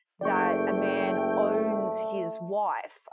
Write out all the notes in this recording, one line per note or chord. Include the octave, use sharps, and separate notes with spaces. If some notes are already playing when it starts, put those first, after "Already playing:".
F#1 A3 D5 G5 C#6